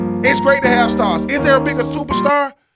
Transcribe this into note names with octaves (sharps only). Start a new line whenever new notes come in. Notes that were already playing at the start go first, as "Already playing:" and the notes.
Already playing: G2 F3 A#3
A#5
D#2 D#3 G3
D#2 D#3 A#3 C#4
A#2 G3 C6